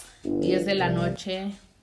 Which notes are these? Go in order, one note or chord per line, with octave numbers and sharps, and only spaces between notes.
G1
C2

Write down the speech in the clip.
10 de la noche,